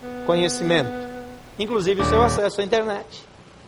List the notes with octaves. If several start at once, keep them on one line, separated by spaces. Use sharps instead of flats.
B3
D#1 D4 C#5 G#5 D6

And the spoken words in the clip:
conhecimento. inclusive o seu acesso à internet.